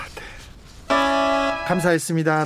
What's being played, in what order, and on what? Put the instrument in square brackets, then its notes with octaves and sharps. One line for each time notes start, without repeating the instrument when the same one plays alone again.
[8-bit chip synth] C#4 [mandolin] E4 D5 [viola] E5 G#5